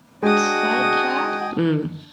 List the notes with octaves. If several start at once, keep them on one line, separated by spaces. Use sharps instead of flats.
G#3 D4 F#4 D#5 G5 G#5 D#6